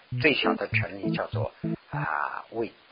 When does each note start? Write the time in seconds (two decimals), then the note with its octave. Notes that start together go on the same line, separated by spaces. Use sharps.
0.12 B2
0.42 A3 C4 E4 A4
0.72 A2
1.03 E3 A3 E4
1.33 A2
1.64 E3 A3 E4
1.93 D3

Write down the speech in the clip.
最小的尘里叫做啊为